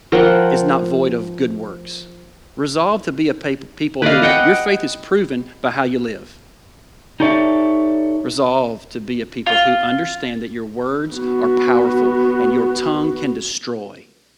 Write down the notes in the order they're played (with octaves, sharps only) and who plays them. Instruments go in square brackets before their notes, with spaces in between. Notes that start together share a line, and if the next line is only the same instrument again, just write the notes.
[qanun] F3 A#4 F#5 G5
B4 D5 D#5 F5
D#5 F#5 G5
[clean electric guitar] D#4 G4 A4 C#5 D5 E5
[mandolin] F4
[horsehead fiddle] B3 F#4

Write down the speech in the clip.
is not void of good works. Resolve to be a people who your faith is proven by how you live. Resolve to be a people who understand that your words are powerful and your tongue can destroy.